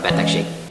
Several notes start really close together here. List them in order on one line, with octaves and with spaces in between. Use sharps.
E3 C#4 G#3